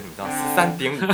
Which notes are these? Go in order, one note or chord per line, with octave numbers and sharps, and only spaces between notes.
D3 C4